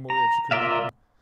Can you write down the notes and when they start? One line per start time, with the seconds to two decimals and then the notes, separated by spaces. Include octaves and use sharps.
0.10 A#5
0.51 F4 A#4 D5 E5 F5